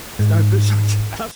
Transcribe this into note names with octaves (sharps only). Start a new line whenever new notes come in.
G#2